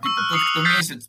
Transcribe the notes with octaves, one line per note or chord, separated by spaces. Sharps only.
C#6 E6
F6 F#6
D#6 C7 C#7 F7 F#7
D#6 F6 G6 A6 B6 C7